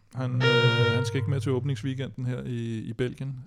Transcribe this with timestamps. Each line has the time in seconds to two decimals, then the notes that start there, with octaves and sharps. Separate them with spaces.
0.19 A#2
0.27 B2
0.34 C3
0.41 C#3 A#4
0.47 B2
0.54 C3
0.66 A#2
0.80 G#2
1.18 G#2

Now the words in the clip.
Han, øh, han skal ikke med til åbningsweekenden her i, i Belgien.